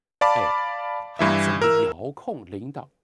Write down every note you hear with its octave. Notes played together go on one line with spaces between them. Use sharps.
D5 F5 A5 B5 D6
G2 E3 E5
A#4 E6